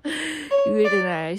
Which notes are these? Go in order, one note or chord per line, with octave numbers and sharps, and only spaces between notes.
C#5
D5